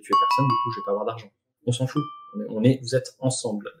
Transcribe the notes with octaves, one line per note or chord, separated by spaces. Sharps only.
C#6
B5
C#6
D6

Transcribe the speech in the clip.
tuer personne, du coup, je vais pas avoir d'argent. On s'en fout. On est, vous êtes ensemble.